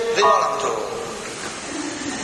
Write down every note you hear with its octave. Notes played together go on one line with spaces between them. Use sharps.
A4 E5 G#5 B5 C#6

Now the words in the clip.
wywalam to.